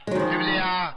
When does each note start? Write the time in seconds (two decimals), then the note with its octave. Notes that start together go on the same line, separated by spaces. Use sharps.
0.07 G#3
0.11 F#3
0.15 D#3
0.19 F3